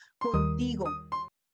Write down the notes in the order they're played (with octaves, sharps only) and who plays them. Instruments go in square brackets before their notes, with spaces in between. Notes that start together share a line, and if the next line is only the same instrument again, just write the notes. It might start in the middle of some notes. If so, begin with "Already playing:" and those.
[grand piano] C6
[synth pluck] D#2 D#3 G3 D#4 A#4 [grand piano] D#6
[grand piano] D#6
C6